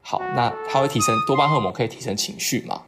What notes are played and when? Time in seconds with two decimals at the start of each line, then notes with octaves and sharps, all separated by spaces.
0.18 F#4
0.50 A4
0.99 D#6
1.34 C6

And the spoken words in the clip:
好，那它会提升多巴胺荷尔蒙，可以提升情绪嘛？